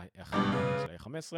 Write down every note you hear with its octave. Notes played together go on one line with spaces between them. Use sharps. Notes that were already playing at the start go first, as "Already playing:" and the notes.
G#1 G2 B2 D6
C#3 G#3 B4